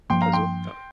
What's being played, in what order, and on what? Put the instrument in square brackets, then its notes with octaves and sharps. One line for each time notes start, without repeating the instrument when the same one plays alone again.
[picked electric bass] G2 F3 A#3 [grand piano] G5 C6
[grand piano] F5 A#5
G5 C6